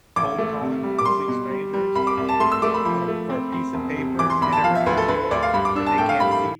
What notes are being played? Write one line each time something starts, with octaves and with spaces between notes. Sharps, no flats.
A1 D6
A3
C3
G3
D6
G3 C6
B2
G3
G3
C2 B5
D6
C2
A5
A3 C6
E6
A3 D6
B5
F3 B5
A3
C4
C4
E1
C3
E3 D6
C6
B1 B5
A5
F3 F5
E5
D2 B4
A4
D3 B4
D2 D5
F5
G2 B5
D6
D4 E6
A5
A2 G5
F5
G3 B5
B5